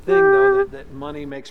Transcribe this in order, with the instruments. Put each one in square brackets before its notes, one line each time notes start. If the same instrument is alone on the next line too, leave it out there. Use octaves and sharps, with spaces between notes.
[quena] G4